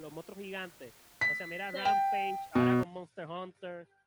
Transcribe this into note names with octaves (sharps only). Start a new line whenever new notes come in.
B6
G5
B2